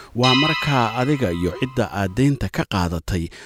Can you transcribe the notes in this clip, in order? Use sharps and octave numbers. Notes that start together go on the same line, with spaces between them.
B5 C6 D#6 E6